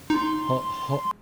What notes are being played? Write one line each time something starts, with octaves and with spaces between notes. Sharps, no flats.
D#4 C6